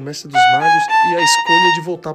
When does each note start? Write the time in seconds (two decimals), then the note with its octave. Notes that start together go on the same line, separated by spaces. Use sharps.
0.34 F#5
0.62 G#5
0.90 A5
1.19 A#5
1.47 A#5